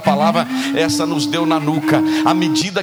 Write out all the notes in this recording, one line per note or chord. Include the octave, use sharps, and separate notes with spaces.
G3
G#3
A#3
B3
C4
C#4
D4
D#4
D4
D4
D#4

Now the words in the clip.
palavra, essa nos deu na nuca. À medida